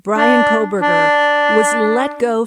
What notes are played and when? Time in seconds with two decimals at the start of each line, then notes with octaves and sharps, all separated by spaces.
0.16 D4
0.81 D4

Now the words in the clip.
Bryan Kohberger was let go